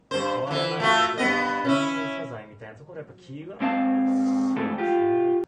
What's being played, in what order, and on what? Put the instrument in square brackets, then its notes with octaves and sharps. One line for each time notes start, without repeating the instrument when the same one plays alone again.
[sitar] G2 C5
E3 F3
A3 F4 F#4
G2 B3 D#5
C#4 E4
[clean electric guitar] G#2 C4 F5 A5
G#2 E3 F3 A3 A4
F4 G4